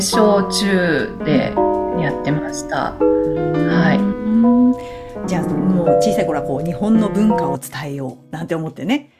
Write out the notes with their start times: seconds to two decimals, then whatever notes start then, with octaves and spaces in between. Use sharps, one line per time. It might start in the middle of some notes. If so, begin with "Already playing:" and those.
0.12 F#3 A#4 F5 B5 D6
1.20 G#3
1.57 D#4 F#4 D5 F5 A#5
1.92 B3
2.10 B3
2.28 D4
3.00 D#4 G#4 B4
3.36 F4
3.54 D4
3.71 B3
4.43 B4 F5 B5
5.15 G#3
5.24 F#3
5.33 F3
5.43 D#3
5.50 D3
5.86 B4 D5 F5
6.95 F3
7.30 B4 F5 A#5